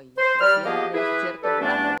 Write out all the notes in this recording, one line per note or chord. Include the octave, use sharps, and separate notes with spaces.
C5
G3 F6
F3 A#3 B3 G4 G#4 D#5
E3 E4 G#4 B4
D4 G4 A4 B4
E2 G2 A3 B3 C#4 D4